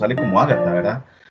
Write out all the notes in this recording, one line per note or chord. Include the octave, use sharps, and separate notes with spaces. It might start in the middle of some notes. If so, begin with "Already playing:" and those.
Already playing: F3
D4 D#5
F3 D5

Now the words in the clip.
sale como Agatha, ¿verdad?